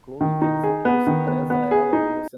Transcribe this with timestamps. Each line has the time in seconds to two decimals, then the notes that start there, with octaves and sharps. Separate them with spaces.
0.21 D#3
0.42 D#4
0.64 G#4
0.85 B3
1.07 D#3
1.28 B3
1.50 B3
1.71 G#4
1.93 D#4